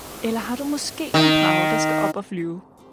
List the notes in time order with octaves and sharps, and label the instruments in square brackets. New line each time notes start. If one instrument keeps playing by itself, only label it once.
[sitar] D#3